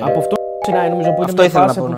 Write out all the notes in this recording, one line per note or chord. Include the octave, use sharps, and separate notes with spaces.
G4 B4 D5 D#5 F5
G#5
F#4 B4 D5 F5 G5
D#5 F5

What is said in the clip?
Από αυτό ξεκινάει νομίζω που είναι Αυτό μια ήθελα να πάσα πω, που ναι.